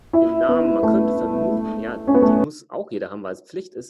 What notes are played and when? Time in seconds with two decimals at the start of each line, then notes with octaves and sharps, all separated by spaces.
0.13 E4
0.49 B3
0.83 A3
2.07 C#4
2.14 B3
2.22 A3